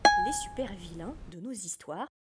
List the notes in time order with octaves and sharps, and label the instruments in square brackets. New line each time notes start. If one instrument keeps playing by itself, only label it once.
[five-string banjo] G#5